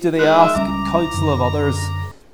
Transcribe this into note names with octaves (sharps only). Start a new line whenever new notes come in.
D#3 G#3 F#6
E5
C#2 G3 C#4 A#5 D6
F#2 D3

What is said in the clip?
do they ask counsel of others.